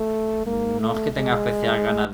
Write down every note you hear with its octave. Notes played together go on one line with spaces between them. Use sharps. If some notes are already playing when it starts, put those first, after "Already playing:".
Already playing: A3
A#3
A3
G#3